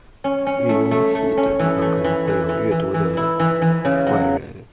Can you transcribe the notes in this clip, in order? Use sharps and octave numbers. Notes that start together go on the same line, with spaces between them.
C#4
C#4
A3
A3
A3
C#4
E3
A3
E3
E3
E3
E3
E3
E4
E3
E3
C#3
F#3